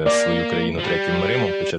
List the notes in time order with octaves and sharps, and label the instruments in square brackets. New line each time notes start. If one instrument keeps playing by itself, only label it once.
[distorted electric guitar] A#3 [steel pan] D5
[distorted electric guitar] F3
G3